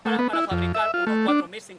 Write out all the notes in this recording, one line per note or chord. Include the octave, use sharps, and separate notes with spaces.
A3
B3
E4
F2
E5
F4
A3
D4